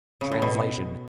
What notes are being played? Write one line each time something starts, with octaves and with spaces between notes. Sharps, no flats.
C#3
A2
B2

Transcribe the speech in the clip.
Translation